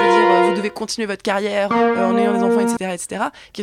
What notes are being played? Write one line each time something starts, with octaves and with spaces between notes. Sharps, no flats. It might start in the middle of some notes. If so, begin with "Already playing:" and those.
Already playing: F4 A#4 B4
A#3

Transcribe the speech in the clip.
veux dire euh, vous devez continuer votre carrière en ayant des enfants etc etc qui